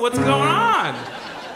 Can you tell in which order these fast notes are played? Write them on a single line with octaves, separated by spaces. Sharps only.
B3 C#3 G#3